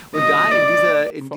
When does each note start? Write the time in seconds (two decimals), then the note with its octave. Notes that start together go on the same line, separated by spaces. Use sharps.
0.16 D#5
0.51 D5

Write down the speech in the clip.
Und da in dieser, in Voll.